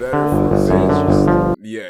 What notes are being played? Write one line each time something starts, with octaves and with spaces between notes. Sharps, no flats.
D3
G1
G1
F#2
D3
G1
F3